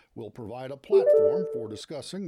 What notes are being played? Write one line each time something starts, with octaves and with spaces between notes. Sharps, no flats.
G4
B4
D5
A4